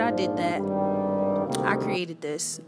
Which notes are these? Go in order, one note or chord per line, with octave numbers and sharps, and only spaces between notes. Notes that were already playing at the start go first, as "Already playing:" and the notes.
Already playing: A#1 G#2 F3
D4
G#1 G2 D#3 G3
D2 C3 D#3 G3 A#3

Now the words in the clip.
I did that. I created this.